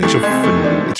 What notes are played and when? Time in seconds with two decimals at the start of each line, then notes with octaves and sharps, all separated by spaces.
0.03 C2 A3
0.23 G#3
0.30 C3
0.44 A3
0.57 D#3
0.64 D4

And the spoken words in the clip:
يشوف.